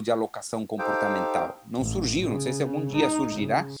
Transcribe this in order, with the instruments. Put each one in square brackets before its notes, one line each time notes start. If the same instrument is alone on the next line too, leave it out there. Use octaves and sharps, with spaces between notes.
[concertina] D#4 G4 A4 C5 F5 G5
[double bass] A1
C#3
D#4
C#3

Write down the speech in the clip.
de alocação comportamental. Não surgiu, não sei se algum dia surgirá,